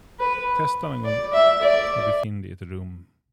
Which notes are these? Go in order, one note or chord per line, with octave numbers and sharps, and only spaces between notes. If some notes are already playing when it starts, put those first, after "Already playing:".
B4
D5
E5
D5